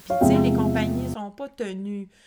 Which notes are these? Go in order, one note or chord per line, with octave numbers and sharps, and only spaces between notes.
C#5 F5
E2 C3 F3 G#3 E5 G5